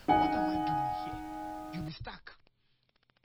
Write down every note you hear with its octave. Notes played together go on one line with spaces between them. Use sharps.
D#4 F#5 G#5